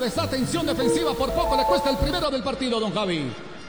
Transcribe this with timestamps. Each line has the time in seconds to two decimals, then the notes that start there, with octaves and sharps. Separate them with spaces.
0.16 G2
0.43 C#3
0.63 E4
0.81 A#4
1.29 E5
1.46 A5
1.69 C#5
1.98 C#3